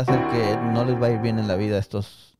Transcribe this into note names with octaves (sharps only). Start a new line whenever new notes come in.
D#2 C4 D4 E4 F#4 C#6